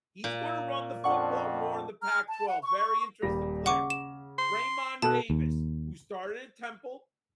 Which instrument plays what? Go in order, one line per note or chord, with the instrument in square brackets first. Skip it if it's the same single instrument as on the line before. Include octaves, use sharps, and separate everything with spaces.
[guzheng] A#2
[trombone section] F2 [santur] C#4 D4 A4 [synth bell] F#5 C#6
[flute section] A#5 F6
A5
F#5
C#6
[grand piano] D#1 G3 A#6
[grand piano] C#3 [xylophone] F#5 C#6 D6
[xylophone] E7
[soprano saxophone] C6
[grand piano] B2 A4 F#6 [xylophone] A5
[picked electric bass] D#2